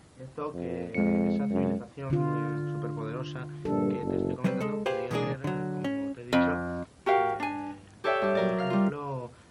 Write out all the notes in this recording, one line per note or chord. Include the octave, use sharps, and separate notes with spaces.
F2
F2 G#3 C#7
F#2
D3 F4
A#1 G2 A4
F#1
F#3 G3 C4 B4
G#3 A4
G4 G#4 B4 C5 F5
B2 E3 G#3 A#3 D4 G#4
D3 F#3
C#4
F2
F#4 G4 A#4 F5
D4 G#5
G4 A4 C#5 D5 E5 G5
G2 G4
F#3 A#4 D5
F5 F6
G3 F4